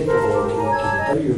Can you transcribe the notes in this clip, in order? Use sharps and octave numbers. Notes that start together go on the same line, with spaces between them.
A4 A#4 C5
F5 A5
G4 D6
C#5 G#5 A#5
A5 E6 G#6
D#5 G#5 A#5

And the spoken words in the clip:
pour euh, qui, qui n'ait pas lieu